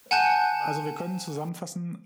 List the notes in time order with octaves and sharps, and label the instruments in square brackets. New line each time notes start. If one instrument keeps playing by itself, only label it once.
[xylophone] F#5 G#5 A5 F#6 G6